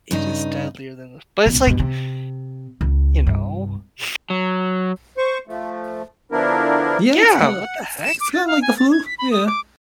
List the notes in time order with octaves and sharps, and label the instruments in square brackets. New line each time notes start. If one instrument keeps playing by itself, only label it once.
[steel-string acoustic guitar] G2 C#3 D#4
[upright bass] C#2 B2
G2 B2
C3
C#2
C2 G2
[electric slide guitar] F#3
[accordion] C5 C#6
F3 A3
D3 F3 B3 D4 E4 A#4
F#5
[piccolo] E7
D6
A6
F5
G#5
A6
G#6
B6
B5
D#6
D6